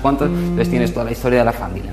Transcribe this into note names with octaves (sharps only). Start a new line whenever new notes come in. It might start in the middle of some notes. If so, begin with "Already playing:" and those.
F3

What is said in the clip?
cuánto, entonces tienes toda la historia de la familia.